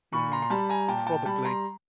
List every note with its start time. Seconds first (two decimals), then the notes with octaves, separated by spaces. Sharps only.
0.13 A#2 B5 C#6
0.32 A#5 C6
0.42 C6
0.50 G3 A5 B5
0.69 G#5 A#5
0.88 A#2 G5 A5
1.07 G5 A5
1.25 G3 A5 B5
1.45 A#5 C6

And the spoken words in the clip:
Hmm, probably.